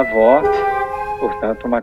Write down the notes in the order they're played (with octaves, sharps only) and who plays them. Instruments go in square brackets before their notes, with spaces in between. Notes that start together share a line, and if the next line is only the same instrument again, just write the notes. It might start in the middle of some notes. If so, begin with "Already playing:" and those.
Already playing: [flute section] E5
B4
[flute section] G4 [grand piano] G#4
[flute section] C5
G#5
C5
C5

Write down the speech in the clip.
avó, portanto uma